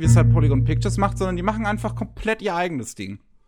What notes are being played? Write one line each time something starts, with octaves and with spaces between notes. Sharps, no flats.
A1 F2 A#2